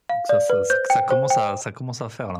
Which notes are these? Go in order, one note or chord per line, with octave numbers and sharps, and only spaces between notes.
F5
D5
B4
C5 G6
G5
C5
G5